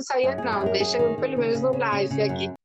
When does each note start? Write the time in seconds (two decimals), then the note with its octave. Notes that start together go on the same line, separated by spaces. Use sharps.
0.23 F#2 G#4
0.38 F#2 G#4
0.52 G#4
0.61 F#2
0.66 A#4
0.80 F#2 G#4
0.99 D#3
1.18 D#3
1.37 C#3
1.55 C#3
1.73 C#3
1.92 C#3
2.11 C#3
2.29 F#2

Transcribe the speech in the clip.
saía, não. Deixa eu pelo menos no live aqui.